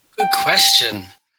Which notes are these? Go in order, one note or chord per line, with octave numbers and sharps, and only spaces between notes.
G5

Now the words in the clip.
good question.